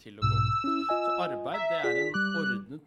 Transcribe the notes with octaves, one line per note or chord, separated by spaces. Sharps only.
B1 G#2 B2 E6
C#4 E4
F4 D#5 G#5
E5 A#5
F4 G#4 D5 B6
G3 D6 F#6